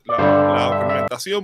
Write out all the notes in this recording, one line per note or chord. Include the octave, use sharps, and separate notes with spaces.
D5
G2 D3 G3 C5
E5
E5